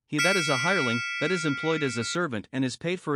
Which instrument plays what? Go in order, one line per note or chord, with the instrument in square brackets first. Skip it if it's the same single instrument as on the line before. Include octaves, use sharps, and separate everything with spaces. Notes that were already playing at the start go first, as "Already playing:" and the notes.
[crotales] F6 B6 C#7 D7 E7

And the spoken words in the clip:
He that is a hireling, that is employed as a servant and is paid for